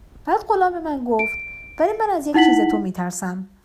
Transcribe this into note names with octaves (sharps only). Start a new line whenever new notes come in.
D7
D#4 E4 F#5 B6 F#7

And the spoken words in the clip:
بعد غلام من گفت ولی من از یک چیز تو میترسم.